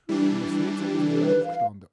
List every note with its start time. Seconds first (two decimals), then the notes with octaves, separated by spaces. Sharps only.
0.08 E3 G3 D4 E4
0.78 F4
0.85 G4
1.04 A4
1.24 B4
1.44 F5